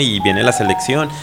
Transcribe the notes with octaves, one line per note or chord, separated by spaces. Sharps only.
G#5
G#6
G5
F#5
A#5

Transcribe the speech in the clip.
Y viene la selección.